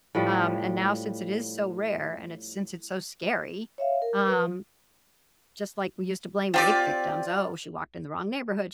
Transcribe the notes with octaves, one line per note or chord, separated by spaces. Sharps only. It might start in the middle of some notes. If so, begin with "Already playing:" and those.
A2 F3 G3
C#5 E5 F5
A#4
B4
C4 D4 F4 G4 D5